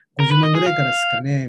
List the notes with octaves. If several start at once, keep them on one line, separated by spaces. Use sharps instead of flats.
A#4
B4
D#5
G#4
F5